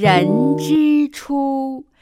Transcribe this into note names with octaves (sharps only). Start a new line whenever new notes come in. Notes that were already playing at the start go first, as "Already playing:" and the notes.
D#3
F#4
D4